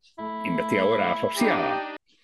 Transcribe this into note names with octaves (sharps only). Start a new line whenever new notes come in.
A3 E4
D4 D#4 G4